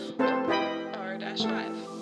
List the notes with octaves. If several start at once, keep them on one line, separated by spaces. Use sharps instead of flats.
C4 A4 B4 C5 A5
E4 G4 D#5 G5 B5
A3 A4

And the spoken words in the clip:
or group 4 5.